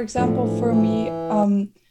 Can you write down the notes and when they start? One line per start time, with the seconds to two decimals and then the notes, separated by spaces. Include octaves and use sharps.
0.17 F2 A2 F3 A3 D4
0.44 E3
0.72 E3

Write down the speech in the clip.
example for me um